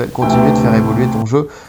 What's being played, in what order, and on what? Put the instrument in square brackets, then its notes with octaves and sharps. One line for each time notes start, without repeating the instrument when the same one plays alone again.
[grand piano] D2 C3 E3 A3 G5